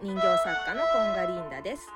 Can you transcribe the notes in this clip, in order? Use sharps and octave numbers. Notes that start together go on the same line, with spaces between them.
E5
F#5
E5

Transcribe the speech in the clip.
人形作家のコンガリンダです。